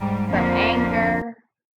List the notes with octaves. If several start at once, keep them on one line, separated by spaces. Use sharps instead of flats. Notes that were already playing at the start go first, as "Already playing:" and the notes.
Already playing: G#2 G3
F2 D3 F3 A#3